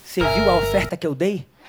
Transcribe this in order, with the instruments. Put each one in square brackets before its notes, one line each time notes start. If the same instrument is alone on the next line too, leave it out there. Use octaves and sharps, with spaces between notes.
[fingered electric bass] G1 [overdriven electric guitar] A#4 [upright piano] E5 G#5 F6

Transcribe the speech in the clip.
Você viu a oferta que eu dei?